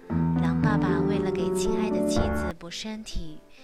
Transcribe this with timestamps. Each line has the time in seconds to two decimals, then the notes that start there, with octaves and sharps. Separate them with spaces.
0.10 E2
0.36 B3
0.62 D3
0.88 G3
1.13 F#3
1.39 F#3
1.65 A3
1.91 D4
2.16 D2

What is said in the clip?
狼爸爸为了给亲爱的妻子补身体，